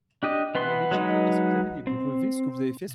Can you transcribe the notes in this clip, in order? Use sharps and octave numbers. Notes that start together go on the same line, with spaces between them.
D4 G4 D#5
E3 B3 B4 C6
F#3 G#3 B3 D#4
C4